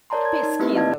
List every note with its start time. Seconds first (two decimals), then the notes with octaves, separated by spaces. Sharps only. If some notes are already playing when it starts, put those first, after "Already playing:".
0.10 A#4 C#5 D5 A5 A#5 C6
0.24 A5 G#6
0.43 D#4
0.59 A3 A#3 C4 E4 G4 B4
0.75 D5 D#5 F5 A5 G#6